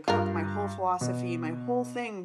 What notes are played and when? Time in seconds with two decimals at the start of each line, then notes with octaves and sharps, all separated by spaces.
0.08 G2 F4 A#4 A#5
1.01 B2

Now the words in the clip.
cook, my whole philosophy, my whole thing